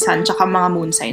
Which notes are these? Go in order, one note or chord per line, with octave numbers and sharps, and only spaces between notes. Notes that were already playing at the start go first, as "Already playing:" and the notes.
A4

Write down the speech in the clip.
sun tsaka mga moon sign.